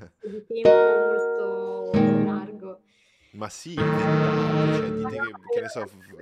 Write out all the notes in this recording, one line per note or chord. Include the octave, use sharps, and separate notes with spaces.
F#4 A#4 D#5
A#2 D#3 G#3
D2 A2 D#3 F#3 A4